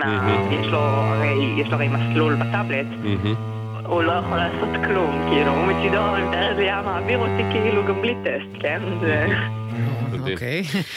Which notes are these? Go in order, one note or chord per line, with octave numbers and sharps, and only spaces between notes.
G2
A2
A#2
A2
G2
F2
E2
G2
A2
A#2